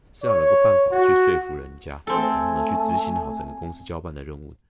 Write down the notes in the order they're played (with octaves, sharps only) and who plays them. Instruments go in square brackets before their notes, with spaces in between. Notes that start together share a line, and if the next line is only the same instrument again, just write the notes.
[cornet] C#5
F#4
[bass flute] A3 [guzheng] C4 A4 [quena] G#5